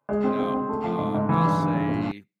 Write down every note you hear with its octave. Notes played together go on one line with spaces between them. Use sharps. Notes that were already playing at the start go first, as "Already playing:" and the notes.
G#3
C4
C4
C4
A3
F3
G#2
G#2
E3
G2
G2
G2
A#2